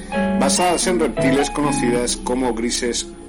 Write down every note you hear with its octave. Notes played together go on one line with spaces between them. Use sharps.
F2 G3 A3 C#5 G#5
A#5
A#3
A2 D#3 C4 A4 B4 E5
F#5 G#5
D3 C4 G#5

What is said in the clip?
basadas en reptiles conocidas como grises,